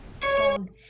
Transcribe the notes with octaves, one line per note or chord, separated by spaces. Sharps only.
C#5
C#5